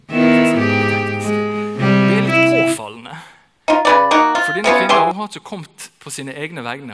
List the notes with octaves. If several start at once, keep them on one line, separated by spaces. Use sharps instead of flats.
D#3 B3 E4
G#2 G4
G#3
C3 G3
E4
D#4 F4
C#3 B4 D5
A#3 D#4 F#4
F4
C3 B3 C#4 F4
E3 G4 G#4 C6